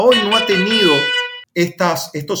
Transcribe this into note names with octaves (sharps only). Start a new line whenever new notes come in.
F#4
B4
B4
B4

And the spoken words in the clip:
hoy no ha tenido estos